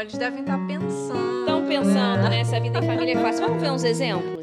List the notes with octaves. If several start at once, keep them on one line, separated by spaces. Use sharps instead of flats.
C#4
F#3
C#3
F#4
C#4
G3
A#2
A#4
E4
A#3
E3
A#4
F#4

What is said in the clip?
Eles devem estar pensando. Estão pensando, né? né? Se a vida em família é fácil. Vamos ver uns exemplos?